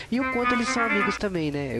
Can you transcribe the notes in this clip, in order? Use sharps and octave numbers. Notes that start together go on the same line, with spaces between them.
C4
B3
C4
C#4
D4
B3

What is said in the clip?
E o quanto eles são amigos também, né?